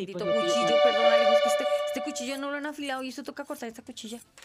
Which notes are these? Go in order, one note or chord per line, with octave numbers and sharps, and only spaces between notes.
D5 F#5